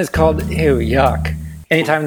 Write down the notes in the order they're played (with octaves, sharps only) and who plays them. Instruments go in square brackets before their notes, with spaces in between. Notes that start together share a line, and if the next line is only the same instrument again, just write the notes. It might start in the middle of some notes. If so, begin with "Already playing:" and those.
[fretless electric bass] D#2 F#3 G3 A3